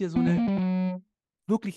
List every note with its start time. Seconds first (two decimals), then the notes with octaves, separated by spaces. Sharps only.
0.16 B3
0.27 F3
0.37 A#3
0.48 G3
0.58 F#3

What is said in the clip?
dir so eine, wirklich